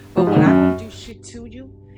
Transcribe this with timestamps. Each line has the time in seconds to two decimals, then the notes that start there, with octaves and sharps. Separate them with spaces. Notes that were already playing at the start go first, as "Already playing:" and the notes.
0.17 F3
0.27 G#2
0.36 D#3
0.46 F#2